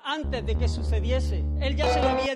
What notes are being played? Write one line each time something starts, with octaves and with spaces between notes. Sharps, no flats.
C#2
D#2
D2
B4 F#5
C4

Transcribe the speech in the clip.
antes de que sucediese, él ya se lo había